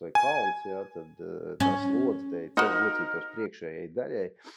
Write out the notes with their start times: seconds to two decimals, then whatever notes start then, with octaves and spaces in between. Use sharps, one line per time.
0.15 G#5
1.60 C#4
2.57 D#4 F#4 A#4 C5 D#5